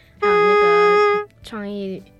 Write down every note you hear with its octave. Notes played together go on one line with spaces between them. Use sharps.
G#4